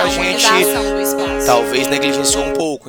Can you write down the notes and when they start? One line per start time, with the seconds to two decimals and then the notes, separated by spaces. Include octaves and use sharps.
0.03 G3 C#4
0.32 G#3
0.61 G#3
1.18 G#3
1.47 A#3
1.76 G#3 C#4
2.33 G#3 C#4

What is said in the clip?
a gente talvez negligenciou um pouco.